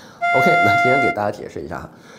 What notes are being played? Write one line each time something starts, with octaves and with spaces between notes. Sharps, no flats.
F5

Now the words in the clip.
OK，那今天给大家解释一下哈。